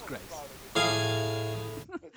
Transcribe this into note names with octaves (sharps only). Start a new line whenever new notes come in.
A2 G#4 F5 G#5